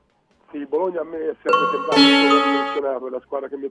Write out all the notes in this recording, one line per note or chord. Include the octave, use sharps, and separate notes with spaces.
B4 C#6
C#4 A4
D#6